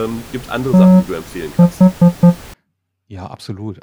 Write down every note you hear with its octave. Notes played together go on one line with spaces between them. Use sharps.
F#3
F3
F#3
F3
F3